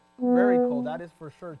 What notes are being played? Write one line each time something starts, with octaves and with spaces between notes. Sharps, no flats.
B3